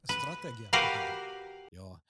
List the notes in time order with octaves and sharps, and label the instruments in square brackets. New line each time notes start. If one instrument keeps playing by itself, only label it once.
[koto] B4
F#4 G4 A#4 B4 F5